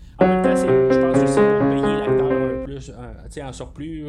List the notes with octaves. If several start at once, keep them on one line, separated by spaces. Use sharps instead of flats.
F#3
C4
C3
C4
C#3
G#3
C#3
G#3
C3
C4